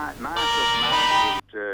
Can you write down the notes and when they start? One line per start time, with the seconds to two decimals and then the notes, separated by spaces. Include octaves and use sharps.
0.37 D#2 A#4 D5
0.92 D#4 G4 B4 B5
1.11 G4